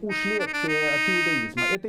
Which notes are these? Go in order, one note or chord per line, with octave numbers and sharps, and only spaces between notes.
D#4
D4
D#4
D4
D#4
F4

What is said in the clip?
ушли от, от иудаизма. Это